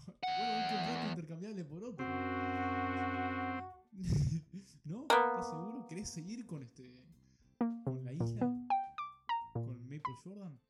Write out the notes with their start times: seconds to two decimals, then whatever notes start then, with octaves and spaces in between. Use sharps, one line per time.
0.23 E2 F#5
1.99 F#2 C4 F#4
5.10 A#3 B3
7.61 A#3
7.87 C3
8.20 A#2
8.41 B3
8.70 G5
8.98 D6
9.29 A#5
9.55 A#2
10.05 B5